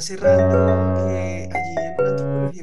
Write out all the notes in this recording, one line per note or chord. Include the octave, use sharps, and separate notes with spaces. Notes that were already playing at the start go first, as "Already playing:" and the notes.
F#2 C#5
E5
B4
E5
F#5
E5
C#3 B4